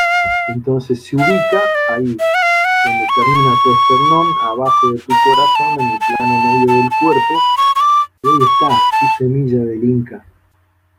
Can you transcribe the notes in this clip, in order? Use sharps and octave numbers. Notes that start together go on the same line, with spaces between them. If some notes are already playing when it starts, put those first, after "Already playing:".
Already playing: F5
F5
E5
D#5
D5
E5
F#5
F5
F#5
G5
C#6
C6
C#6
D6
A#5
B5
A5
A5
A5
G#5
A5
A5
A5
A#5
B5
C#6
C#6
D6
D6
D6
C#6
B5
A5